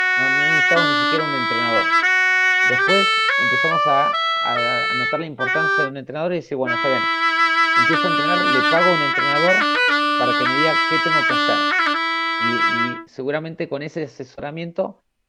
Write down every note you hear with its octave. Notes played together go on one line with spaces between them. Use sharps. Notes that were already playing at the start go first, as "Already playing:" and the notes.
Already playing: F#4
D4
E4
F#4
F#4
G4
A4
C#5
D5
E5
A4
G4
F#4
G4
E4
D4
E4
F#4
E4
E4
F#4
D4
B4
D4
E4
D4
F#4
E4
D4
E4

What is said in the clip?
no, no necesitabas ni siquiera un entrenador. Después empezamos a, notar la importancia de un entrenador y decir, bueno, está bien, empiezo a entrenar, le pago a un entrenador para que me diga qué tengo que hacer. Y, seguramente con ese asesoramiento